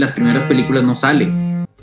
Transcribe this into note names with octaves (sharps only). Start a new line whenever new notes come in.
D#3
F3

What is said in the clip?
las primeras películas no sale.